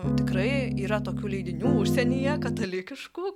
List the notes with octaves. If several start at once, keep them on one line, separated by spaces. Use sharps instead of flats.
C#2 C#3 G#3 B3
F#2 D#3 G#3 B3 F4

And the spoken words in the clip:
tikrai yra tokių leidinių užsienyje, katalikiškų,